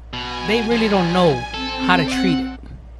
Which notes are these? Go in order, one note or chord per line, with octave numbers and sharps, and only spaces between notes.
B2 G#5
F3 G3
C4 A4
D5 F#5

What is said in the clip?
They really don't know how to treat it,